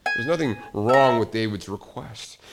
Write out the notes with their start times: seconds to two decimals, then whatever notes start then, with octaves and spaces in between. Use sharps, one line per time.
0.06 G#5
0.89 E5 A#5